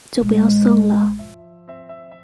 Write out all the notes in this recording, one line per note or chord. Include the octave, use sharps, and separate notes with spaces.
A#1 G#3